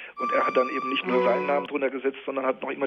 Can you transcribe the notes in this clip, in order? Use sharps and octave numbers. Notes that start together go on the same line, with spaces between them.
D6
F#3 B4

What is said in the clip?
Und er hat dann eben nicht nur seinen Namen drunter gesetzt, sondern hat noch immer